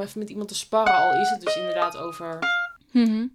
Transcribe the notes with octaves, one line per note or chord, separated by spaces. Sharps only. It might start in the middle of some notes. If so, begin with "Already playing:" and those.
F#5
D#5
D#6
F5